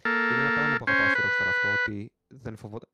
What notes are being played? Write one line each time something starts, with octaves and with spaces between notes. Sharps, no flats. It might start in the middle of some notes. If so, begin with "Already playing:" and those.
A#3 A4
C#4 C5
B4